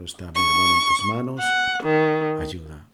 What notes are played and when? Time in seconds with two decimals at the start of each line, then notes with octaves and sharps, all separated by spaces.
0.35 C#6
1.39 F#5
1.84 D#3